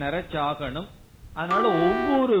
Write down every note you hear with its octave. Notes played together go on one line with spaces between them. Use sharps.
E4 F#4 G4 D6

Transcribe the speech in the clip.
நிறைச்சாகணும். அதனால ஒவ்வொரு